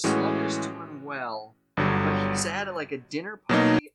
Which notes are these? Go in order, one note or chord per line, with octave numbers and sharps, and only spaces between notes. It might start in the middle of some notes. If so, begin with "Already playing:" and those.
A2 E3 G#3 C#4 F#4
G1 G2 D3 F#3
B2 F#3 A#3 D#4